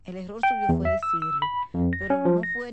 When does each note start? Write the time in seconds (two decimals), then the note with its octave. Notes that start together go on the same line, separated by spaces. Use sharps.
0.43 G5
0.69 E2
0.85 E5
1.03 E6
1.22 E6
1.42 B5
1.74 F2
1.93 A#6
2.10 C#4
2.25 F3
2.43 A#6